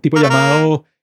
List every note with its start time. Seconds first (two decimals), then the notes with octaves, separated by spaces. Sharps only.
0.15 A#3
0.22 A3
0.29 A#3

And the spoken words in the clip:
tipo llamado